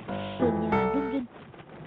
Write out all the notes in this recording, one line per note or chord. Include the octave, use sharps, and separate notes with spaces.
G1
F2 E3
C2 A4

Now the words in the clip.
Tường nhà rung rinh.